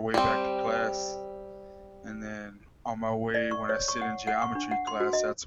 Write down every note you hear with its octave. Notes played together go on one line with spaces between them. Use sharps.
G3 C4
D5
C#6
C#5
C#6
F#5
F#5
C#6
D4
F#5
C6
F#4
D#5